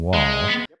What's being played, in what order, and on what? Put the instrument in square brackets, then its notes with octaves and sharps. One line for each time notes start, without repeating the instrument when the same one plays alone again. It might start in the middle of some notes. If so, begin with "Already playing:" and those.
[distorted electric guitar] G#3
B3